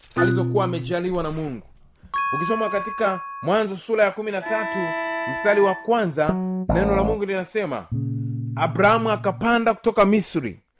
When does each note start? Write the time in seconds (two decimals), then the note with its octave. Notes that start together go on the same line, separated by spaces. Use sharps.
0.16 B2 C4 F4 D#6 F#6 A6
2.14 C#6 G#6 D#7
4.43 E4 A5
6.29 F#3
6.69 A1
7.92 A#2 C#3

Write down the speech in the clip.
alizokuwa amejaliwa na mungu. Ukisoma katika mwanzo sura ya kumi na tatu mstari wa kwanza neno la mungu linasema abrahamu akapanda kutoka misri.